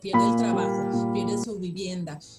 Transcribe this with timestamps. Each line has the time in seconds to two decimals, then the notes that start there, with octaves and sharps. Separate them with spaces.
0.13 A#2 B5
0.53 G3 A#3
0.93 A#2